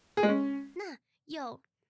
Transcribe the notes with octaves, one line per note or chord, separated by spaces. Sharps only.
G#4
G#3
C#4